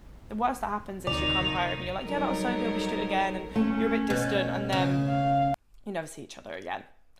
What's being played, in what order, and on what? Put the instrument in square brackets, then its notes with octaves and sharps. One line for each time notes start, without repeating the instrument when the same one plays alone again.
[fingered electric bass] D2 C3 [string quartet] D#3 D#4 [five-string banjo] D5 [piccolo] F7
[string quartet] F#3 G3 D#4 A4 A#4 C#5
[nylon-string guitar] A3 [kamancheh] C#4
[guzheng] B2
C#3
[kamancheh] F5